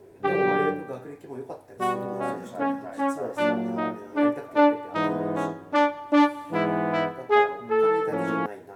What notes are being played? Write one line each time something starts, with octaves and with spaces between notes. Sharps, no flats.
G2 D3 F#3 G4
B2 G3 B3 F#4
C#4
C#4
C#4
A#2 F#3 A#3 D4
D#4
D4
D4
G#2 E3 G#3 B3 D#4
C#4
D4
D4
G#2 E3 G#3 B3 E4
E4
G#4
A4
A2 F3 A#3 C#4